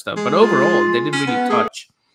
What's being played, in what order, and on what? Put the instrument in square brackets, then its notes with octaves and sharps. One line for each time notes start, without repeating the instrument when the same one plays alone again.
[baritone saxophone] G#3
[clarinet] F4
[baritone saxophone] C#4
[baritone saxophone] B3 [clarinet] F#5
[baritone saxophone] A3 [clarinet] G#4